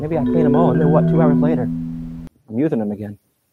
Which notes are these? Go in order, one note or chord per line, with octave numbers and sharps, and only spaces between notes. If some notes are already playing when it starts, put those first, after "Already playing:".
Already playing: A2
B3
F#4 A4
B3
E3 F#4
E3
F#4
E3
F#4
B3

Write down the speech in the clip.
Maybe I clean them all. And then what? Two hours later, I'm using them again.